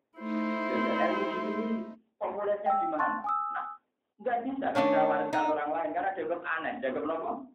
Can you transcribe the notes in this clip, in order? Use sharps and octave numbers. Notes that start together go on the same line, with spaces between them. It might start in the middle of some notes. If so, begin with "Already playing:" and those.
A3 D#4 E4 C5
G5 E6
A5 C6 C#6 F#6 A6
G#5 D#6 E6
D#3 A3 C#4 D4 C#5
D#4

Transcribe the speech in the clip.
Jadi ilmu gini ini populernya di mana? Nah, nggak bisa kan saya wariskan orang lain karena dianggap aneh, dianggap?